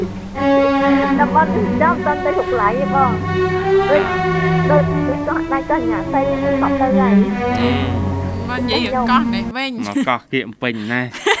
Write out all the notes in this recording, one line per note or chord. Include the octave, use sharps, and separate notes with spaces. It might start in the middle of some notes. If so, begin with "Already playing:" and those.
Already playing: G2 F#3
C#4
G2 F#3
B3
F#4
G2 E3
F#4
F#4
G4
F#2 E3 F#4
D4
E4
F#2 C#3 F#3 E4
C#4
G3
F#2 C#3 F#3 B3
B3
A#2 F#3 A#3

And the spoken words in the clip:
តំបន់ទេសចរមិនទាន់ទៅគ្រប់កន្លែងទេបងអឺដូចដូចកោះដៃកោះញ៉ាទៅហ្នឹងខ្ញុំស្លាប់ទៅហើយចាមកនិយាយរឿងកោះនេះវិញមកកោះគៀកអំពេញណា